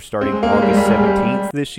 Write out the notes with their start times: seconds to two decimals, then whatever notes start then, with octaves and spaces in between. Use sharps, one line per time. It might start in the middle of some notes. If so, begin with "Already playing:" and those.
0.21 C4
0.32 G#3
0.43 A#3
0.52 G#3
0.62 G3
0.69 G#3
0.77 G3
0.85 G#3
0.91 G3
0.99 G#3
1.06 G3